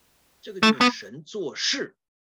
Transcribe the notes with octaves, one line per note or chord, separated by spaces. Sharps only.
A3
B3